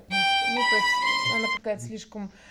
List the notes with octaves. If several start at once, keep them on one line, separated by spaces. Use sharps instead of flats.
G5
B5
C6